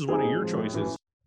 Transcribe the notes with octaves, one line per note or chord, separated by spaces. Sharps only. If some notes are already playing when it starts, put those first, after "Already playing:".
G3 C4 D#4 G4 G#4
A2
F3 G#3
A2
E3 A3 C#4 F#4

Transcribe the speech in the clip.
is one of your choices